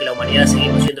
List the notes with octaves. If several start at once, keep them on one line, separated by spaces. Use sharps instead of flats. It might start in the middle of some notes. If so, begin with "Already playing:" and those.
Already playing: D5
F2 D3 A3 C4